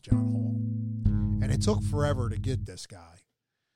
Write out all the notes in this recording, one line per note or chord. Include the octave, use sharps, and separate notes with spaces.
A2 B3
F#1 G#2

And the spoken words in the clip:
John Hall, and it took forever to get this guy.